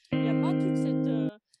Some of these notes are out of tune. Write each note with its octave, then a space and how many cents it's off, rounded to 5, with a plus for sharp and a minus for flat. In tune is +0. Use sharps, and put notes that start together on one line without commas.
D#3 +0 C4 +0